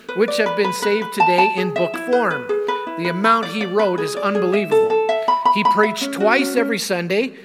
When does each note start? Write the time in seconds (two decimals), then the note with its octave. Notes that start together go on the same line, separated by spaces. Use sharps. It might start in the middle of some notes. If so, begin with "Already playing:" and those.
0.09 B4
0.28 D5
0.46 B4
0.64 B4
0.82 B4
1.02 B4
1.20 A5
1.38 A5
1.57 G#4
1.76 E5
1.94 E4
2.13 B4
2.30 B4
2.49 G#4
2.68 B4
2.87 E4
3.05 B4
3.24 B4
3.43 D5
3.61 D5
3.79 B4
3.98 G#4
4.17 D5
4.35 G#4
4.53 E5
4.71 A4
4.90 A4
5.09 E5
5.28 B5
5.45 B5
5.65 B5
5.83 E5
6.01 C#4
6.20 F#4
6.39 C#4
6.57 C#4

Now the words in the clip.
which have been saved today in book form. The amount he wrote is unbelievable. He preached twice every Sunday.